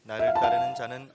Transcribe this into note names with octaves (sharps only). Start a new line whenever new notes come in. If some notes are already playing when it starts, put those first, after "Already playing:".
E5
F5
A5
F5